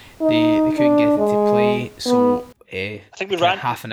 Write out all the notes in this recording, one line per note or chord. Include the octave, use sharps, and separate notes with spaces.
D#4
D4
G#3
B3